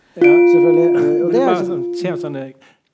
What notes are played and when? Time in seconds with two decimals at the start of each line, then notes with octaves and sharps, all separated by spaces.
0.22 F4 D7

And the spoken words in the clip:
Ja. Selvfølgelig. Og det, det er bare sånn, sånn, sånne